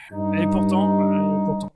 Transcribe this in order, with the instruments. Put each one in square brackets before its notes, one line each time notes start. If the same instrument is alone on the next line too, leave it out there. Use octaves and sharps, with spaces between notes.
[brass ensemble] G2 D#4